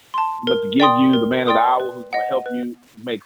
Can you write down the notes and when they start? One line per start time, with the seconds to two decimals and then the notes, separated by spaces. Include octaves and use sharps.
0.14 A5 C6
0.47 A#4
0.80 D5 G5 C6 D#6
1.13 A#4
1.47 D5 G5 C6 D#6
1.80 B4
2.13 D#5 F#5
2.46 B4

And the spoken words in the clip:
but to give you the man of the hour who's going to help you make